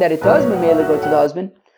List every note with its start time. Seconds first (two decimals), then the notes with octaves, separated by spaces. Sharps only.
0.21 B1 A2 F#3 B3 B4
0.37 C#5
0.53 F#5
0.68 E5
0.80 F#4
0.91 A4
1.03 F#5